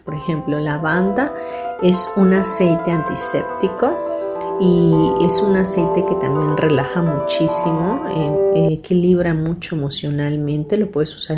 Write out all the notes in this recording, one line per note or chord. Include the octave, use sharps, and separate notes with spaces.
C4
C4
C4
C4
F5
F5
B4
E4
B3
F5
F5
F5
A4
C5
A4
A4
E4
E4
E4
F5
C5
C5
B3
C5
B3
A4
D5
E4
E4
G4
F3
E4
B3
B4
F3
F3
E4
G4
E4
D5
F3
A3
C4
C4
B3
B3
B3
B3
D5
E4
D5
E4
F3
F3
F3
F3
G3
G4
G3
G3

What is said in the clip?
Por ejemplo, lavanda Es un aceite antiséptico y es un aceite que también relaja muchísimo, eh, equilibra mucho emocionalmente, lo puedes usar